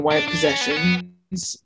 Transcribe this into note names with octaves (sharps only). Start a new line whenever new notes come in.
D4
D4
C#4
B3
C#4
B3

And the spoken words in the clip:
way of possessions,